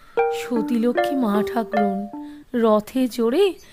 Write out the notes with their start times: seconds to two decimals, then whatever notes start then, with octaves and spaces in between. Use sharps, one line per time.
0.17 A#4 G5
0.56 D4
0.95 F4 D5 F5
1.35 G4
1.73 D5 F5
2.13 D4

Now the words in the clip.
সতীলক্ষ্মী মা ঠাকুরুন রথে চড়ে